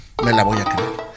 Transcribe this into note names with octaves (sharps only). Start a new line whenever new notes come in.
G4 A4
A5
B3 F4
D#4 G5
E3 A3 A#3
E5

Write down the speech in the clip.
me la voy a creer.